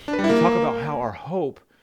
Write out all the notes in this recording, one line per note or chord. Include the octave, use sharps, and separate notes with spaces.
D4
B4
G3
E4
A#3